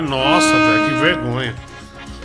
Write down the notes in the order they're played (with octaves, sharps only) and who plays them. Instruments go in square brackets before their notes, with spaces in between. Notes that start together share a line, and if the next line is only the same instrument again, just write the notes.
[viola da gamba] D#4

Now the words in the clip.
Nossa, velho, que vergonha.